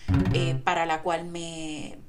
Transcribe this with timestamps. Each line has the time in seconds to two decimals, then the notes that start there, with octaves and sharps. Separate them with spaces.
0.08 F#2
0.14 C#3
0.20 F#3
0.25 A#2
0.31 C3